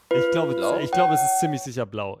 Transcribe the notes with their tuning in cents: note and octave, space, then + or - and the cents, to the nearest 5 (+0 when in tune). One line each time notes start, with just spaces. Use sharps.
F4 -35 B4 +5
C#5 +0 F#5 +35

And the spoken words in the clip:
Ich glaube, blau? ich glaube, es ist ziemlich sicher blau.